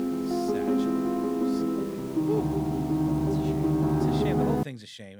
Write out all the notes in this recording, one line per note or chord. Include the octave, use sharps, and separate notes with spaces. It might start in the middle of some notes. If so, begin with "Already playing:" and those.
Already playing: G#3 C4 F4
E3
F4
G#3
C4
E3
F4
G#3
C4
E3
G3
C3
D#3
D2
G3
C3
D#3
D2
G3
C3
D#3
D2
B2
G#3
B3